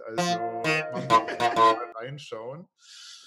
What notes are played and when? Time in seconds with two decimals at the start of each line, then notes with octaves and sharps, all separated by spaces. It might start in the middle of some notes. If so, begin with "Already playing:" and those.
0.18 F3
0.64 D#3
1.10 A2
1.40 A#2
1.56 A2